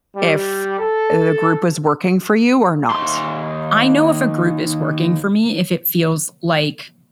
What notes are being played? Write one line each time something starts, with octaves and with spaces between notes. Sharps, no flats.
G3
A4
D#2 C6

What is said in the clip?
if the group was working for you or not i know if a group is working for me if it feels like